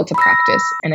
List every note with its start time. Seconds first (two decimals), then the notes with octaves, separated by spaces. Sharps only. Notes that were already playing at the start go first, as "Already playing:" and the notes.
0.14 B5
0.18 E6
0.21 A#6